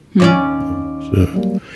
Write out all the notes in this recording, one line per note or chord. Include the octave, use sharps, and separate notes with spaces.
D#2 C#4 D5 D6
F#3 G3 A#3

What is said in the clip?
Hmm. Non, je,